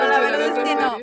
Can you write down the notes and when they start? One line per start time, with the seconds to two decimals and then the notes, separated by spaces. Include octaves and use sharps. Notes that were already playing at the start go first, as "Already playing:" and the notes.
Already playing: F#4 A4 C#5 E5
0.29 B3 D4 G4 A#4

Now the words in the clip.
mencionar verdad es que no.